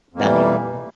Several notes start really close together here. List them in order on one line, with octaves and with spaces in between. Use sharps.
F2 A#3 E3 G3 A3